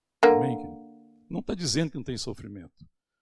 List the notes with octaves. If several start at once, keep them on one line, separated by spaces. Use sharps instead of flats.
D3 A#3